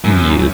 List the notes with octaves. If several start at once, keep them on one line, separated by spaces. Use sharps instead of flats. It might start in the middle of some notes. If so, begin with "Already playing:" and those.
F#2